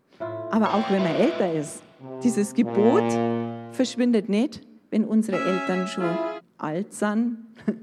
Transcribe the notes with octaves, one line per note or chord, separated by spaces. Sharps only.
A2 E4 F4
B3 C#5 G5
A3 E4 F4 B4 D#5
C3
A#2
C#4 E5 G#5
E4 F4 G#4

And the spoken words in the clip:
aber auch wenn man älter ist. Dieses Gebot verschwindet nicht, wenn unsere Eltern schon alt sind.